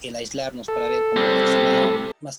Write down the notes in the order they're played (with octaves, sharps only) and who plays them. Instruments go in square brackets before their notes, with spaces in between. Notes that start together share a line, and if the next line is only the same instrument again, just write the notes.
[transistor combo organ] A4
[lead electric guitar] G3 C4